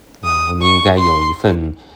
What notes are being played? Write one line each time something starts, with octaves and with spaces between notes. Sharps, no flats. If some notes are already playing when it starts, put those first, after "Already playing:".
D#6
C#6
C6